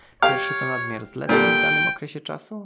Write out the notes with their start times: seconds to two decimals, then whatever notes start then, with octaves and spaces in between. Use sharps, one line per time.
0.22 G4 C#5 F5
1.29 A#2 D3 G3 G5